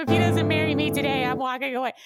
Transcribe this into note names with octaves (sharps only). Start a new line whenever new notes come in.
F2 G#2 D3 E3 A3 C4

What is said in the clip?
If he doesn't marry me today, I'm walking away.